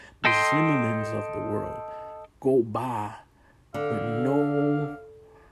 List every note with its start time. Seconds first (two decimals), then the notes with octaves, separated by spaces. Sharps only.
0.25 A4 D#5 G5 C6
3.74 D3 A4 F5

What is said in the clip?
the Zimmermans of the world go by with no